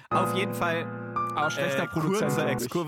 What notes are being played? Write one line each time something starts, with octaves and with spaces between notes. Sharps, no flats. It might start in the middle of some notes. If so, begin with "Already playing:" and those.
A#2 F3 G#3 B3 D#6
D6
F6
B2 G#3 B3